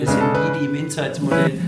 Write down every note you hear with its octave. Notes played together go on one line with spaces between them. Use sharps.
C#3 G#3 D4 B4
A4
B4
C#4 E4 B4